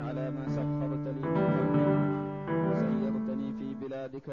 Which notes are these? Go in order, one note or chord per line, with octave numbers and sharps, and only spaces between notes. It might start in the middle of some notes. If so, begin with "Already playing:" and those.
Already playing: D3
D3
E3
G3
D3
D3
D3
G3
E3
G3
A3